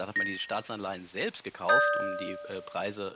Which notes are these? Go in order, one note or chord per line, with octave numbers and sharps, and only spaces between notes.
A#6
D5 D#6 G6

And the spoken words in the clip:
Da hat man die Staatsanleihen selbst gekauft, um die äh, Preise